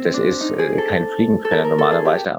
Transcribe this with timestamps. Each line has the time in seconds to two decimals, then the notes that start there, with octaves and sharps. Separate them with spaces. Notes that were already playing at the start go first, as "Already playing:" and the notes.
Already playing: C4
0.14 D4
0.40 D#4
0.59 G#4
0.78 A4
1.45 A4
1.51 A#4
1.64 A#4
1.78 A4
1.91 G#4
2.05 G4